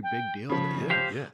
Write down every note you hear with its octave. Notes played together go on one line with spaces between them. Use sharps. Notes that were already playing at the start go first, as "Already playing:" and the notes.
G5
C#3 F3 B5
G4 C5 F5 G6